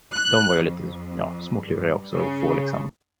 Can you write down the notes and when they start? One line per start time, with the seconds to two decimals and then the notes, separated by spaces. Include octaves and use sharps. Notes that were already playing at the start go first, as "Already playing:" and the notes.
0.15 F#6
0.63 F2
1.66 G2
2.15 C#3